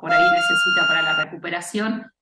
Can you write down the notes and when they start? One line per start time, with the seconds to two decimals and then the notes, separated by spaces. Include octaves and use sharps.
0.10 F5
0.36 F6